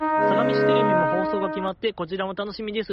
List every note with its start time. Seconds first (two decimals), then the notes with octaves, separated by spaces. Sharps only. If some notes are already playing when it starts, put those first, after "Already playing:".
Already playing: D#4
0.18 C#3 G#3 B3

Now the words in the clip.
相模市テレビも放送が決まって、こちらも楽しみです。